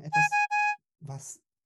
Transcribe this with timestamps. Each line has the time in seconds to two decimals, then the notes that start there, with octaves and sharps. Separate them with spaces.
0.13 G#5
0.31 G#5
0.51 G#5